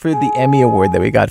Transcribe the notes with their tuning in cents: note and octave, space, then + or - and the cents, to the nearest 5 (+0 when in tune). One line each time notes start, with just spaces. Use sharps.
G#4 +20